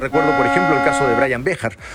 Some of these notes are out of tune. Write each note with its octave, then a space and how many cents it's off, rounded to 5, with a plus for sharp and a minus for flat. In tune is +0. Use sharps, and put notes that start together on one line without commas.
C#4 +0 F5 +35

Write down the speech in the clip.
Recuerdo por ejemplo el caso de Brian Bejar,